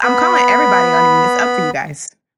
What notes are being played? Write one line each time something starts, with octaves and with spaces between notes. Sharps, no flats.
B3 B5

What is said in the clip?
I'm calling everybody on you. It's up for you guys.